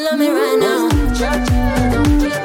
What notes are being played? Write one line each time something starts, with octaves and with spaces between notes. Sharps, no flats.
B3
D4
E4
A4
A4
G4
E4
D4
D4
B3
B3
B3
B3
D4